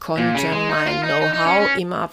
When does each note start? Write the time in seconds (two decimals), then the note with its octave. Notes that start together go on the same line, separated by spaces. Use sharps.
0.17 A#2
0.35 C#3
0.52 G#3
0.69 D#4
0.87 F4
1.03 D#4
1.21 D#4
1.34 D#4
1.46 C#4
1.60 C#4